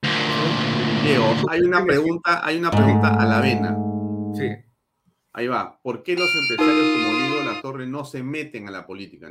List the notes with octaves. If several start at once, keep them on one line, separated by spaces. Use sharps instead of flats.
D2 A#2
G#2 A3
F6 D7
D#4 F4 A#4 D#6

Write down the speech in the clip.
O sea, eh, Diego, hay una pregunta, hay una pregunta a la vena. Sí. Ahí va. ¿Por qué los empresarios como Diego La Torre no se meten a la política?